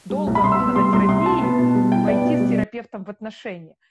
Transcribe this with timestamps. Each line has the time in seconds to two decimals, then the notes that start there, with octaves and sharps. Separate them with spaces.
0.10 G3
0.27 C2
0.35 B5
0.44 C3 C6
0.52 E6
0.60 B3
0.76 G3 C6
0.93 C2 C6
1.09 C3 C6
1.26 E4 A5
1.41 B3
1.59 B2
1.75 G3
1.92 E4 G5
2.08 B3 D5
2.25 B2
2.40 G3